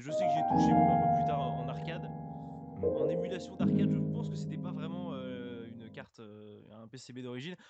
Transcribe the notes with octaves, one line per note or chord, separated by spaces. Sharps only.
D#5
F5
G5
F1 D#2 D#3 G#5
F5
G5
F5
C5
A#4
C5
G#1 G2 D#3 G#3